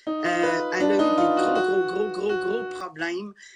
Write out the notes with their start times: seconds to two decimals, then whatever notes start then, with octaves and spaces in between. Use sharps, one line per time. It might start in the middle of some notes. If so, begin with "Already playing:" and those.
0.07 D#4
0.25 F4
0.43 B4
0.80 D4
0.99 D#4
1.18 F4
1.37 F#4
1.46 F4
1.55 F#4
2.29 F#4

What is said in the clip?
Euh, elle a eu des gros, gros, gros, gros, gros problèmes.